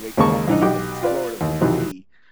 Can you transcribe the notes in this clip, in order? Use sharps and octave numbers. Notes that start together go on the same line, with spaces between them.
D#2 C#3 G#3 A#3 A5 C#6
C2 E3 D4 D#4 D#5
B1 F#4 G4 G5 D6
F4 B4 D5
D#2
B1 F2 C3 D#3 E3 F#3